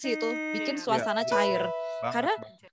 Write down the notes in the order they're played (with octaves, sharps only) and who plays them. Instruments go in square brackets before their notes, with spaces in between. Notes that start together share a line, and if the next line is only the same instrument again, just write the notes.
[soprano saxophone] D#4
E5
[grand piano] B4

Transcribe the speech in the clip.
sih itu, bikin Iya. suasana Iya, iya, cair. Banget, Karena banget.